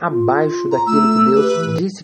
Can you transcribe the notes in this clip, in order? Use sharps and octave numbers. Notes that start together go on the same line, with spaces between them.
F4
A#5
A3 E6
G4 B4
E3